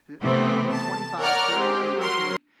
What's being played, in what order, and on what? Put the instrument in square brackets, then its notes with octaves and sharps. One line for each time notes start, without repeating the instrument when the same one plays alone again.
[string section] C3 E3 A3 B3 C4
A5
A#4 C#5 D5 F#5 A#5 F6
G#3 C4 G4
F#3 A#4 C6